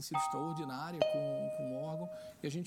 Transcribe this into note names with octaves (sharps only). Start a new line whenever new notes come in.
G5 A#5 D#6
D#5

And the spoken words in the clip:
sido extraordinária com, com o órgão e a gente